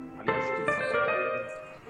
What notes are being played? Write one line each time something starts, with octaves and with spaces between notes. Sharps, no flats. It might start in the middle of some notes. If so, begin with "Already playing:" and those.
Already playing: C4
A4 C5
D5
C5
A#4 D5
C5 D#5